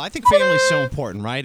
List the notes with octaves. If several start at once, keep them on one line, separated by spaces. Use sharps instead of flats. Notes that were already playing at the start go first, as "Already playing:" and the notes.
B5
D5
C5